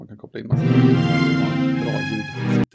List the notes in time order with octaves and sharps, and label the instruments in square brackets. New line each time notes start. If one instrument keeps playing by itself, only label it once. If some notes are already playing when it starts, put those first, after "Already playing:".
[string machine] B2 C4 G4 [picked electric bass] D3 E3 A#3
[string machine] F2 F5 C6
C4
G#5
B2 D#3 G3